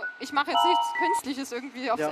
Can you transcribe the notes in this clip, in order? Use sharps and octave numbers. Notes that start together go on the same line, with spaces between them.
F#6
F5 G#5 A#5 B5 E6 F#7
A#5 B6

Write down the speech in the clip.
ich mache jetzt nichts Künstliches irgendwie aufs ja.